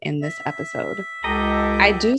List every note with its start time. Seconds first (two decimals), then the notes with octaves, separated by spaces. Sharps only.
0.22 E5
1.24 C#2 G4 A4 D#5 A#5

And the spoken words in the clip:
in this episode. I do